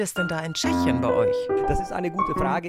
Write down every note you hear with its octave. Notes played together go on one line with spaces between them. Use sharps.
F6
F2
B4
G4
G5
C#6
F#3